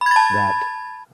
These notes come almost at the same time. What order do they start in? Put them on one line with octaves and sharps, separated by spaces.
B5 G#6 A6 A5